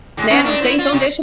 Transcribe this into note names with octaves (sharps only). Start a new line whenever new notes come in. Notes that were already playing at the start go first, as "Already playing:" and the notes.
A2 G#3
C#4 D#4 B4
A#2 D4 D#4
E4 C5
F4
C3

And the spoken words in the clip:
né? Não tem, então deixa